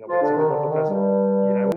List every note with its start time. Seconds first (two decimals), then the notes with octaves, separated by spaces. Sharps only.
0.08 F3 F4
0.22 D3 D4
0.36 D#3
0.49 D3
0.69 D#3
0.88 G2 G3